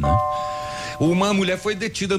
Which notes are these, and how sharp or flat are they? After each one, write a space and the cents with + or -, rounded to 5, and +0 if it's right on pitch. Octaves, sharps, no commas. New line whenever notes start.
D5 +25 F#5 +20 C6 +0